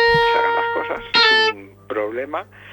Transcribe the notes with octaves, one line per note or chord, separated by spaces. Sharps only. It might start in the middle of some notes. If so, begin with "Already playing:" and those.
Already playing: A#4
A#4
A4